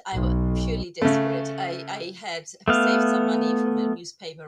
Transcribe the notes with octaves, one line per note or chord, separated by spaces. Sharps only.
B1
C#3 A3
A3 B3 F5